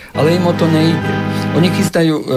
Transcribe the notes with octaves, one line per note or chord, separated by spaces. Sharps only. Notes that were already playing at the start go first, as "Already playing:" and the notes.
G#2 D#3 G3 B3 B4
A#4
A4
G#2 D#3 G3 B3 G4